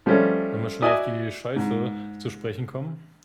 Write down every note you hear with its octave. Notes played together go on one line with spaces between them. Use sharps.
F3 G3 A3 C#4 A4
E4 F#4 D5 D#5 G#5 D#6
G#2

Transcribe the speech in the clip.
wollen wir schnell auf die Scheiße zu sprechen kommen?